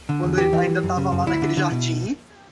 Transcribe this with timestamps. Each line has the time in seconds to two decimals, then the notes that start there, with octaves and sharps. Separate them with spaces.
0.09 D3
0.23 E2
0.38 E3 G4
0.53 E3
0.67 E3
0.83 F#2
0.97 C#3
1.12 F#2
1.27 D2 E4
1.42 D3
1.57 D3
1.72 B2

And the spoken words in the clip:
quando ele ainda estava lá naquele jardim.